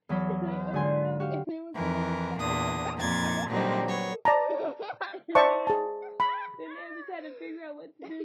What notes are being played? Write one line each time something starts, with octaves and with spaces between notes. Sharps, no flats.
E2 E3 F#3 B5
G#2 D3 D5 G#5 C6
F#4 G4 F5
F2 E3 A#4
E2 A#2 D4 D#6
F2 A#2 A#3 G#6 A6
A#2 D3 F#3 G3 C4 D#4
F#3 B3 C#5
D5 A5 A#5
C5 D5 E5 A5 C#6
G#4 A5
B5